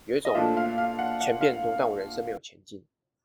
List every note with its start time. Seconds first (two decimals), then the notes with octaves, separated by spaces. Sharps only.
0.25 D#5
0.34 A#2 F3 A3 D4 F4 E5
0.57 F5
0.78 F5
0.99 F#5
1.21 F#5
1.41 F5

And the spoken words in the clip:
有一种钱变多，但我人生没有前进，